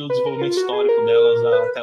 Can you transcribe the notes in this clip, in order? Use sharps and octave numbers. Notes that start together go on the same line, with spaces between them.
B4
A#4
F4
F#4
G#4
A#4
B4